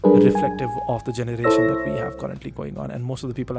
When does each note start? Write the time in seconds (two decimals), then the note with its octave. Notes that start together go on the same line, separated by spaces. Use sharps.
0.04 F#3 G3 D4 G#4 A#4 B4
0.35 G#5
1.44 E4 A4 C5 C#5 E6 A#6